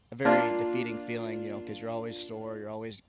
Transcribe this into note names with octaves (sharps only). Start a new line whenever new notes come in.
A#3 D4 F4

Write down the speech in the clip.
a very defeating feeling, you know, because you're always sore, you're always